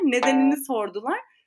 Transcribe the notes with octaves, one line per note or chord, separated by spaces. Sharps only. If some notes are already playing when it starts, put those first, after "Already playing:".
D3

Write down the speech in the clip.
Nedenini sordular.